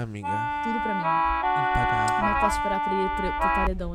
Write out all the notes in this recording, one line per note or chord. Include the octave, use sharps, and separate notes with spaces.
D4
C#4 E4
D4 F#4
C#4 E4
C#4
E4
D4
C#4 E4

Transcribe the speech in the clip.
amiga? Tudo pra mim. Impagável. Mal posso esperar pra ele ir pro, pro paredão